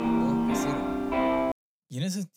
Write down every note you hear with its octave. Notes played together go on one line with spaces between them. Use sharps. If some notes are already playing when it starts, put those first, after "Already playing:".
Already playing: E3 G3 A#3
C3 G3 D4 F4
C3 G3 C4 E4